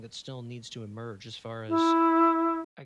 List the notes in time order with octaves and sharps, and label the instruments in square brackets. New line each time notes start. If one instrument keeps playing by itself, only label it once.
[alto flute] E4